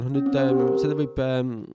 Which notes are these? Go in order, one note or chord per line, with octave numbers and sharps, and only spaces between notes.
C#4
C4
C5
G4
A#4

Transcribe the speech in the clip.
noh, nüüd ähm, seda võib, ähm,